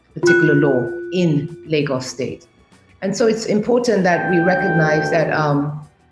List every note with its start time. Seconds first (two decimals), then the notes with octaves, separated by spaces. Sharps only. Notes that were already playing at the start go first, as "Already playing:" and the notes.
0.23 F4 F#6
4.13 D2 G5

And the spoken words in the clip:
particular law in Lagos State. And so it's important that we recognize that um,